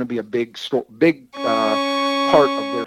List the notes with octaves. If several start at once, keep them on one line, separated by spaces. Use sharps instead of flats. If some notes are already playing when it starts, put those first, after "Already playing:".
C#4 C#6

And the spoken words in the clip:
to be a big, big uh, part of their